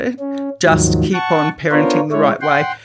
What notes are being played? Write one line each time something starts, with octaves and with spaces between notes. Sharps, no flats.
C#4
D#2 G#2 D#3 F3 F#3
F#5 A5 C#6
B3 D4 F4 A#4 C5 C#5
G#3 E4 C#5
F#5 G5 C6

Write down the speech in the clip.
it. Just keep on parenting the right way